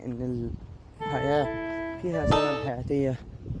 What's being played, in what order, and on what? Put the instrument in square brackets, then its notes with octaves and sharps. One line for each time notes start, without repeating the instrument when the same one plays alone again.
[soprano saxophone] A4
E4
D5
[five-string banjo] D#4 A4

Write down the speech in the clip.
إن الحياة فيها سنن حياتية